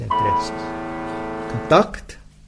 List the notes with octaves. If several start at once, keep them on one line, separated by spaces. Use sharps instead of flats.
E2 A2 A3 B5